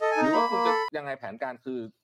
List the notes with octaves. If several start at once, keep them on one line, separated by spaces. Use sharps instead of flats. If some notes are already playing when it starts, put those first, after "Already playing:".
A4 D#5
G#5
D#4
A#5
A#3 B5
A#3
A4